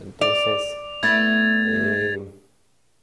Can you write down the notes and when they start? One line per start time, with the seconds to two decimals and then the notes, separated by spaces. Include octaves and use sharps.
0.21 D5 F7
1.03 A3 B3 E4 G#6 A6